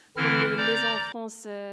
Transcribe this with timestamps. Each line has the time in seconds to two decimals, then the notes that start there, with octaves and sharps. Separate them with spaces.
0.17 D3 E3 C4 E4 F6
0.57 D5 A#5 D6 G6